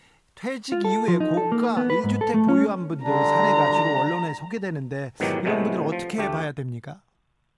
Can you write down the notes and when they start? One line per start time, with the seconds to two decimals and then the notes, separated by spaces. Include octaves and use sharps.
0.72 F4
0.85 A4
1.08 F3
1.20 D#4
1.37 A4
1.52 A#3
1.77 B3
1.90 B4
2.04 G#2
2.21 A4
2.34 A3
2.49 C#4
3.04 D3 G3 D4 A#5
5.20 G#2 B2 D#3 E3 F#3 G4
5.45 A2 C3 G#3 A3 B3
5.92 F3
6.18 D2 A3 G4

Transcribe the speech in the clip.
퇴직 이후에 고가 1주택 보유한 분들 사례가 주로 언론에 소개되는데 이런 분들 어떻게 봐야 됩니까?